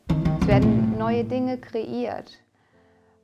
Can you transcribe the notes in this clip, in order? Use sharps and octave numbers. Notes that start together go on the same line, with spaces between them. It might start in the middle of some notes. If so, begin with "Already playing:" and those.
D#3
D#3
D3
C3
A2